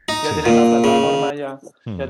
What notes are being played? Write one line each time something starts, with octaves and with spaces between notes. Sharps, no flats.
D#4
A#2
C#3